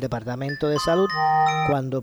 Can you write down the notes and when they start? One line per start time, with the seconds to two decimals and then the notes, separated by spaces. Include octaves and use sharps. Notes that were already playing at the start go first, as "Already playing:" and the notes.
0.49 A6
0.76 C6 D#6
1.10 D#3 A#6
1.46 E6 D7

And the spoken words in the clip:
Departamento de Salud, cuando